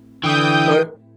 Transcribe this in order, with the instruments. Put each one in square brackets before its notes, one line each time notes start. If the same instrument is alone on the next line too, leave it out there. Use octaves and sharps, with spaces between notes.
[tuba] D3 [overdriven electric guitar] E3 [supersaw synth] G5 D#6 G6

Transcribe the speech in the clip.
För